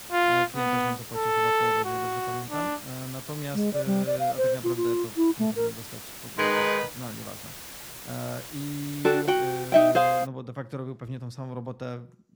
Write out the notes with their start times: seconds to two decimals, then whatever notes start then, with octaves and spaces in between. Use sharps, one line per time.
0.12 F4
0.56 B3
1.16 A4
1.85 F#4
2.50 D4
3.54 G#3
3.74 D5
3.86 G3
4.06 D5
4.19 F5
4.37 C5
4.64 F4
4.77 F4
5.17 E4
5.39 A3
5.56 A#4
6.38 D#3 G#3 D#4 B4
9.05 D4 F#4 A4 G5
9.27 F#4 G5
9.72 D#4 E5 G5
9.95 G#4 C5 F5